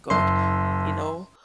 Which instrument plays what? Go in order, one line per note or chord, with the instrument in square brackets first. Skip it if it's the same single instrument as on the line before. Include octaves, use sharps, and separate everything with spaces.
[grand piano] F#1 [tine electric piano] E5 C6